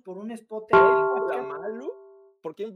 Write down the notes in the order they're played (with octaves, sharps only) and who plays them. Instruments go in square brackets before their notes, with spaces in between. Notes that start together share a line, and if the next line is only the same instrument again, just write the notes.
[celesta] G4 E5 A5 C6 C#6 F6